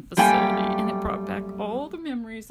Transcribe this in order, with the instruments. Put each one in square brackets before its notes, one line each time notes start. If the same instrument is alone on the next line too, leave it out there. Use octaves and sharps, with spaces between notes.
[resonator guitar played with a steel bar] F#2 G3 A3 A#3 G5 G#5